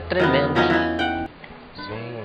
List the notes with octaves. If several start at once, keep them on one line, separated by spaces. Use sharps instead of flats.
D#3 F#3 B3
F3 F#3 C#4 D#4
E3 D#4
F#5 G5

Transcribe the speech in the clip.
tremendo. Vem,